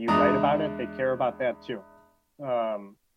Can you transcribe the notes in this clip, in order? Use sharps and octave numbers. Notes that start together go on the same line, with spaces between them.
E2 G#3 D4 A#5 D#6